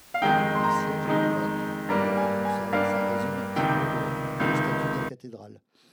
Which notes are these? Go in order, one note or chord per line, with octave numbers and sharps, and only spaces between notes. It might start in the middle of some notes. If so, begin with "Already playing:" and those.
F5
F2 D#3 G#3 D#4 G5
C6
A#5
F2 D#3 G#3 D#4
G2 G3 A#3 A#5
G#5
G#5
G2 G3 A#3 F5
C#2 C3 D#3 G5
C#2 C3 D#3